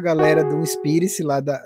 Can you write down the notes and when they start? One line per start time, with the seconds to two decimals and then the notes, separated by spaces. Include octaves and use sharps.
0.19 F#4 G#4